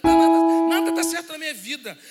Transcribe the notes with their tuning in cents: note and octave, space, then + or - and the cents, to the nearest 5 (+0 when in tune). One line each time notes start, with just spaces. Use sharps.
E4 +0 G#5 +0